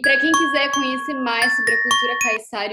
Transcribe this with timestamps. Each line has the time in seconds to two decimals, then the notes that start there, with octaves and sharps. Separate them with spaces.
0.04 G#6
0.34 C#6
0.74 C#6
1.42 A6
1.67 A#6
1.91 C#6
2.21 D#7